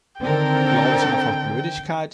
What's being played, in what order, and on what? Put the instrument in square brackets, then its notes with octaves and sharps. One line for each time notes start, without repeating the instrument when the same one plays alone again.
[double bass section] D3 D#3 C4 [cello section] D4 A4 A#4 [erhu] G5